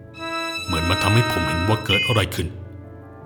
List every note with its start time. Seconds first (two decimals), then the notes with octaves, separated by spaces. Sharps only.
0.20 E4 E6
0.64 D#4
1.89 C7 D#7 F#7